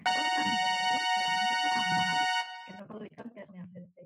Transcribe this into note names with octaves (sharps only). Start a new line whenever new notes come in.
F#5 A#5 F#6